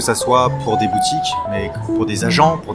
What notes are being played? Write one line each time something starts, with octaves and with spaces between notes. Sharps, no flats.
C5
C#3
F#5
F#5
B5
E5
D2
A2
E4
G#2
F3
C6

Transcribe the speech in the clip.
ça soit pour des boutiques, mais pour des agents, pour